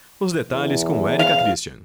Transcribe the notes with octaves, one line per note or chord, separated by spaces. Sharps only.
E2
F5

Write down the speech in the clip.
Os detalhes com Érica Christian.